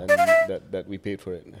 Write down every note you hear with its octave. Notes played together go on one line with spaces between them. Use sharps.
D5
F5
E5